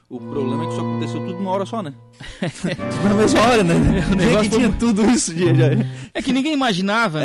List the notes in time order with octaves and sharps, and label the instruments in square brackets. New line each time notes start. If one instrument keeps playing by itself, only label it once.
[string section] A#2 B4
[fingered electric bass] G2 [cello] B2 D5 [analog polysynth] A3 A#3 C4
[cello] C#3
[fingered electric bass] F#1 G#2 [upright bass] E3 G3
[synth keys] C3